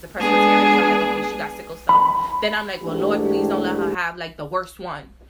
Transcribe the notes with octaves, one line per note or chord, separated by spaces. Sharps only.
G#3 B3 D4 G#4
B5
G#2 E3 A3 D4 G4